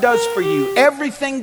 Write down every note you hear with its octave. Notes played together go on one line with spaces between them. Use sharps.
A#4
G4